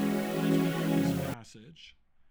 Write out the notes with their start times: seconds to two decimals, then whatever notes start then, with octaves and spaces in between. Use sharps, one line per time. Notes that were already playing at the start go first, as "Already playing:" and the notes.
Already playing: E3 G#3 C#4 F#4
0.91 F2 C#3 F3